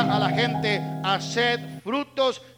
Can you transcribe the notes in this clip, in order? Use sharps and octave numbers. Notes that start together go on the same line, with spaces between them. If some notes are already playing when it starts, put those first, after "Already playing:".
Already playing: C3 D#3 G3 F5
F#5
F#5
G#5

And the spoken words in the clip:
a la gente, haced frutos